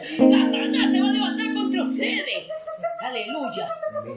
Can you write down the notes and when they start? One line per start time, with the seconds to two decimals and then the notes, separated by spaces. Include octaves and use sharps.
0.19 A#3 C4 D#4